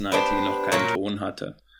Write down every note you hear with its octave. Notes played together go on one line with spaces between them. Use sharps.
B3 D4 G4 C5
A#2 F#3 A#3